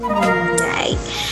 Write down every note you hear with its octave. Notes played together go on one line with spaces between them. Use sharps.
B5
D#5
A#5
F5
A#4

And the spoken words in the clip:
Hmm, baik